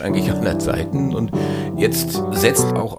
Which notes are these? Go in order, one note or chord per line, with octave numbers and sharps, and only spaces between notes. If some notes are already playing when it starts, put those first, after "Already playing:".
F#2 D3 F#3 E4
D4
G2 E3
E2 D3 F#3
G2 D3 F#3 E4
E2 C3 E3
G2 F#3 F#4
G4
B2 F#3 A4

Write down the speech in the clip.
eigentlich aller Zeiten. Und jetzt setzt auch